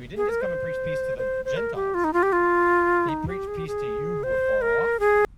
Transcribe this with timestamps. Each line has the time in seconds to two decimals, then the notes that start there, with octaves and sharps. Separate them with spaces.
0.17 G#4
0.29 A#4
0.41 C5
1.18 C5
1.45 C5
1.57 A#4
1.75 G4
1.94 F4
2.04 D#4
2.13 F4
2.23 G4
2.33 F4
3.09 D#4
3.28 G4
3.48 G#4
3.57 G4
3.67 G#4
4.23 C5
4.62 A#4
5.00 G#4